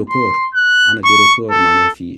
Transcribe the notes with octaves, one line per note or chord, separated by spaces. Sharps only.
C6
F#6
C#6
A4